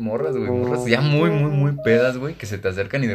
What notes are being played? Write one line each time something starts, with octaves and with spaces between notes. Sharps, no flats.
G4
B2
A#2
G#3
G3
D#5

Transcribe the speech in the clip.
morras, güey, morras ya muy, muy, muy pedas, güey, que se te acercan y de